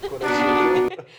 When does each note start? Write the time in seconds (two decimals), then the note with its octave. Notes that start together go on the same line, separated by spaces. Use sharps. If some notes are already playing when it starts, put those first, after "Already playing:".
0.24 B3 D4 D#4 F#4